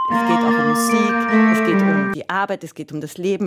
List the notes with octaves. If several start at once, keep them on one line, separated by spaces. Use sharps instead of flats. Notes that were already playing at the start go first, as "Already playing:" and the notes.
Already playing: C6
A#3 A6
D6
A6
D6
A#3 D7
G6
A3 A#6
D7
G3 D6
G6